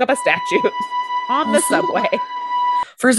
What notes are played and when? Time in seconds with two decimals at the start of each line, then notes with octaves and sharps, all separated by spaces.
0.11 B5
2.39 B5